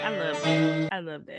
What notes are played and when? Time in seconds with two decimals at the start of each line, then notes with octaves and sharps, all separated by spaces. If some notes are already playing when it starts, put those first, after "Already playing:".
Already playing: D3 D4
0.33 D4
0.43 D#3 D#4